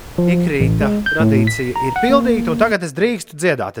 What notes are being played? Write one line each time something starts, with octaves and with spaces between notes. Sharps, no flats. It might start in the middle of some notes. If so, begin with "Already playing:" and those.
F3
A1
G#3
G6
A2
B6
A#5
F#5
A#3